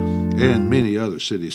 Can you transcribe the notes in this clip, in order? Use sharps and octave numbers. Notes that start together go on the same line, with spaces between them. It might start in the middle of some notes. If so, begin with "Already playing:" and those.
Already playing: F2 F3 A3 D4 A4
G2 G3 F4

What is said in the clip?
and many other cities.